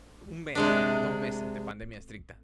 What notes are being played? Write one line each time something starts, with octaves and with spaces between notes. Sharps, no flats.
C3 G#3 D4